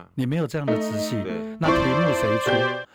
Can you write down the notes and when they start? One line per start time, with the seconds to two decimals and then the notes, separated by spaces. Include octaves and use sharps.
0.67 A3 D#4
1.29 A3
1.64 F2 E4 C5 D5 C#6
2.46 B2 G4 G6